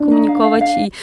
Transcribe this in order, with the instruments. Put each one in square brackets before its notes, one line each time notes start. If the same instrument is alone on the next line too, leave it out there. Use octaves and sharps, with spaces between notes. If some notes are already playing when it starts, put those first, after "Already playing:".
Already playing: [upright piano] D4
[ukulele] D#4
F5
F5
F5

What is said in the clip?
komunikować, komunikować i